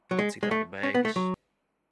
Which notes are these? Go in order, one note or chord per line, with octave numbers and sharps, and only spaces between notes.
F#3
G#3
G#3
A3
C#4
B3
A3
F#3